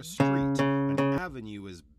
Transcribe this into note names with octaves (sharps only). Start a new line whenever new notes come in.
C#3
C#3
C#3